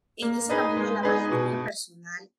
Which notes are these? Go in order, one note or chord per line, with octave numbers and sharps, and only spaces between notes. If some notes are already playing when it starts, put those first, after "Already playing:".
A#3
D#4 G#4 B4 D#5
G#3
B3 D#4 G#4 B4
B2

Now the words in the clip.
en ese camino de la maestría personal,